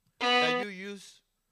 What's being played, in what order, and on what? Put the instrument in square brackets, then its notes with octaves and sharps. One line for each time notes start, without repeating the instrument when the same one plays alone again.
[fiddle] B3